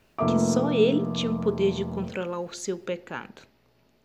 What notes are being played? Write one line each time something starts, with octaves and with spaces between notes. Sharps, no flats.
F1 F2 A3 A#3 E5 D6